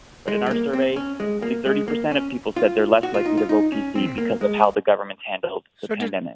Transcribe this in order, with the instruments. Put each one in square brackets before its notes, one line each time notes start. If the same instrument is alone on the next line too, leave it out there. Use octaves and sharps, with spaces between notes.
[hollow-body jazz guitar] G#3
G#3
A#3
C4
C#4
G#3
A#3
G#3
A#3
C#4
F4
F#4
F4
D#4
F4
D#4
C#4
C4
A#3
G#3